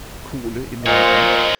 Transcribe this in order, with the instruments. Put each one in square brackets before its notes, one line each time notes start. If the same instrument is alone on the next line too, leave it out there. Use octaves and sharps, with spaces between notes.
[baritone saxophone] A#2 [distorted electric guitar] D#4 C#5 [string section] C5 D#5